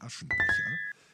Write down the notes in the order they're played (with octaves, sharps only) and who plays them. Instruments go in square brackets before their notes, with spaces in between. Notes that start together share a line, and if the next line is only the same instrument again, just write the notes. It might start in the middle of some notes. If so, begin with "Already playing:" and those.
[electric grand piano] B6
A6
G#6